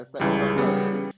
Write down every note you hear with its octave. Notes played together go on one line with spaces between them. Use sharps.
C#2 C#3 E3 G3
C#3 G3 B3